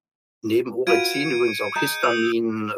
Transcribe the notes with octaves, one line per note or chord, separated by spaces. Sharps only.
F4 F#4 B4 G#6 D7 D#7
C#7
G#4 D#5 A#5 G6
D#6 E6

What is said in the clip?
neben Orexin übrigens auch Histamin,